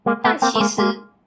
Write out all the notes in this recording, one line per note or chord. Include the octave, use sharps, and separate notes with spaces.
G#3 A#3
A3 B3
A#3 C4
A3
G#3 A#3
G#3 A#3